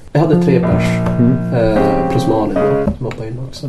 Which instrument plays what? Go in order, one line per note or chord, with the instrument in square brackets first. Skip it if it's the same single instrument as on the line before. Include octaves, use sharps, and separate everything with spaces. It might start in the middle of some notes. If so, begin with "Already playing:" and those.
[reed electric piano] F3
[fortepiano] A#1
C#3 C4 G4
[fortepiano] C#3 G#3 [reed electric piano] D#5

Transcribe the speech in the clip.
Jag hade tre pers. Mm. Eh, plus Malin då, som hoppade in också.